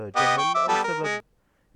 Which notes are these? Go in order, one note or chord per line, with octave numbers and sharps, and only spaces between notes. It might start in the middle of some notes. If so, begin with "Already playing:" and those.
B3 G4 D#5
G5 C#6
E5 D6
G3 B3 A4
A#4
G#3